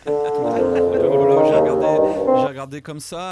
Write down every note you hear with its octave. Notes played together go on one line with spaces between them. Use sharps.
D3
A#2
F2
E2
C#3
D#3
D#2
D#3
G2
C4